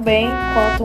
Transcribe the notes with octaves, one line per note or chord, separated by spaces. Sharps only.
F#4